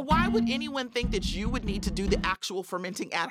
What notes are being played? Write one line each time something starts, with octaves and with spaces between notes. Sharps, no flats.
A#3
B3
C#4
B3
B3
A#3
B3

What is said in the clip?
Well, why would anyone think that you would need to do the actual fermenting at